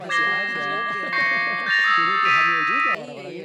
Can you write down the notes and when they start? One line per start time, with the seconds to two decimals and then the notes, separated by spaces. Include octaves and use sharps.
0.09 D6 G#6 A#6 C7 G7
1.13 C#6 G6 A#6 C7 C#7
1.66 G6 A6 A#6 F7
1.84 D#6 E6 G#6 F7
2.25 B6 D7 D#7 F7